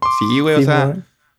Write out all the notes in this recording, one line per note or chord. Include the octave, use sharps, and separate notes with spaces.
C6 D6